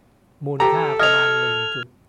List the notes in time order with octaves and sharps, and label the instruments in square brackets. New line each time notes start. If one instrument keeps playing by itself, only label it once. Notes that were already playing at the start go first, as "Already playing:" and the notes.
[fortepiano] G4 A#5 [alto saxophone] A4
[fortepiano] D#5 [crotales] F6 G#6 F7